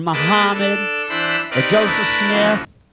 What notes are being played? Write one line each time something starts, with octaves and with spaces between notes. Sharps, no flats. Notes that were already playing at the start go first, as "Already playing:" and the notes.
G#3 A#3 B4 A5 D6 A#6
D4 A4
E3 D4 C5 B5 E6
C4 D#4 G4 A#4 B4 D5
A3 D4 E4 A#4 B4
C#3 E3 F3 A#3 F#4